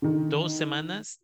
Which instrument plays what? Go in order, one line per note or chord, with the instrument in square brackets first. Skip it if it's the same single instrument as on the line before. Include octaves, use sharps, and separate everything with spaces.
[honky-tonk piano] D3 D#3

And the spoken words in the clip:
dos semanas